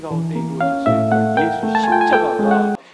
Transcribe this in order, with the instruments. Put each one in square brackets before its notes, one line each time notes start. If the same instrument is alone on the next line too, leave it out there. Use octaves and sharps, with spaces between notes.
[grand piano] E3
A#3
[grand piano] C#4 [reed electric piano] F5
[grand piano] A2 [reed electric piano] E5
[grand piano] A3 [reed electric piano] F#5
[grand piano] A#4 [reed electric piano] G5
[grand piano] A3
[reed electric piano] A5
G#5
[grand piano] F4 [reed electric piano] G5
[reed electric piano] G#5
[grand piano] A4 [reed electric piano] G5
[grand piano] G#3
[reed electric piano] F#5